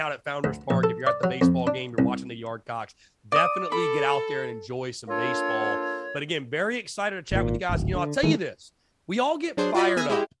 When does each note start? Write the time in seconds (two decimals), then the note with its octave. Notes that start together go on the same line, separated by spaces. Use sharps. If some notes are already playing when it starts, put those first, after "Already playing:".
0.44 D2
0.70 A#1
0.83 A4
1.07 D5
1.23 F#3
1.41 F2
1.67 D4
1.98 C2
3.32 D5 D#6
3.72 A4 B5 D6
5.08 A#3 D4 F4 A4 C#5
7.32 G#1 A#2
7.69 D1 G#1
7.95 D3
8.23 D#3 E3 G#3 A3
9.57 F#3 D4 G#4 C5
9.74 F4 F#4 D5 D#5 B5
9.96 B3 G#4 E5 G#5 A#6
10.10 G#3 E4 G4